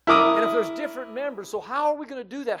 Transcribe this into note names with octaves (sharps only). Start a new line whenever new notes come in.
E4 A#4 D6 D#6